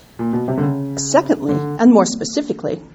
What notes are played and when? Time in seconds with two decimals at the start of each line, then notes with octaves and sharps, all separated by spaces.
0.19 A#2
0.33 B2
0.48 C3
0.57 D3
0.62 C#3
1.49 D3